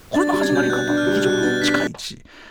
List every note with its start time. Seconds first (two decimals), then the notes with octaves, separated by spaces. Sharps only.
0.14 D4 A6
0.28 A6
0.33 G3
0.42 G#6
0.51 B2 G6
0.70 B3 F#6
0.88 D4
0.97 F6
1.06 G3
1.17 F6
1.25 B2 F#6
1.43 B3 A6
1.62 D4 B6